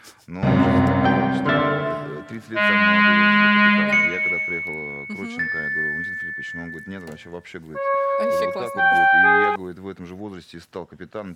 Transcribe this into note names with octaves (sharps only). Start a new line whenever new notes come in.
G#1 C#2 F#2 C3 F#3 G3
G5
D3 E5 C6 F6 A6
G#3
C#7
A6
C#5
G5
G#4